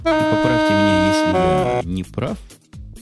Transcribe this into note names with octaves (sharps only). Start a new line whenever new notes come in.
E4
D#4
F#3
B2